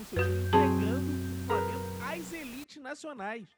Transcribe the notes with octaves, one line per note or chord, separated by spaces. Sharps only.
F#2 F#4 B4 G6
B1 F#3 C4 G#4 A5
G#4 A#4 B4